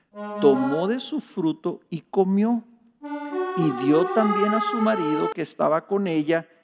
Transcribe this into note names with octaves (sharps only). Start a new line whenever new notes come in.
G#3
G#3
C#4
D4
F#4
G4
F#4
F#4
G4
G#4
A4